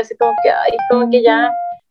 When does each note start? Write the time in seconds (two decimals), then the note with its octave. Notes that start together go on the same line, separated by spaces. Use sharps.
0.22 G#5
0.38 F5
0.79 G5
0.92 A#3
1.27 D4
1.43 F5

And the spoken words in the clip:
así como que, ay, como que ya